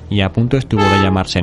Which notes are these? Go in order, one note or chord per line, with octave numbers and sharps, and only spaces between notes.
E4 G#4 A4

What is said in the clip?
y a punto estuvo de llamarse